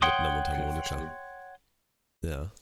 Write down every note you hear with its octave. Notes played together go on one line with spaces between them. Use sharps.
C#5 F#5 G5 C6 D#6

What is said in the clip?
mit einer Okay, Mundharmonika. verstehe. ja.